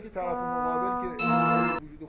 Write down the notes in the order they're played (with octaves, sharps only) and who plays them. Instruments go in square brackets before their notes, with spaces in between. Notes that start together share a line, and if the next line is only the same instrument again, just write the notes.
[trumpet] B3
[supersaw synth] E3 A#3 F4 [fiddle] E6